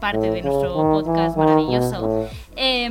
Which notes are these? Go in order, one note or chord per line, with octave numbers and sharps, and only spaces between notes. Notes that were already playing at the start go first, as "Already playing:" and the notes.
A2
C#3
D#3
E3
D#3
B2
A2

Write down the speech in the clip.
parte de nuestro podcast maravilloso, eh,